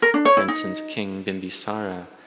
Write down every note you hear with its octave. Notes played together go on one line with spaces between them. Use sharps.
A#4
D4
C#5
E4
D#4